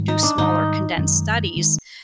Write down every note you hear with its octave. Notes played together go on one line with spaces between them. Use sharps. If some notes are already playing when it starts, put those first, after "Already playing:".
Already playing: G#2 D#3 G3
D#4
D4
G#2 D#3 G3 D#4
F#2 D#3 G#3
D#3 G#3